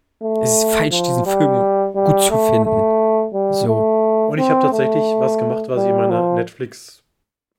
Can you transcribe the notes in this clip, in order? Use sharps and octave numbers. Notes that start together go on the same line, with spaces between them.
A3
F3
G3
G3
A3
A3
G3
A3
C4
A3
G3
F3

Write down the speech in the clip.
Es ist falsch, diesen Film gut zu finden. So. Und ich habe tatsächlich was gemacht, was ich in meiner Netflix,